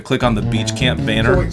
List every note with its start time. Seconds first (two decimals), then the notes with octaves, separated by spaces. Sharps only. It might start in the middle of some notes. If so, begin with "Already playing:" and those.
0.24 E1
0.42 A#2
0.56 A2
0.81 D#2
0.99 C#3
1.14 D#1
1.34 A1